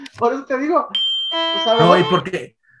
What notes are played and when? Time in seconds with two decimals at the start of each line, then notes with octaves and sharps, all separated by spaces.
0.95 G7
1.33 E4
1.73 A4